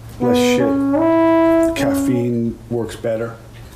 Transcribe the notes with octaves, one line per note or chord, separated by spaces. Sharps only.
B3
C#4
E4
C#4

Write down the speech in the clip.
less shit. Caffeine works better,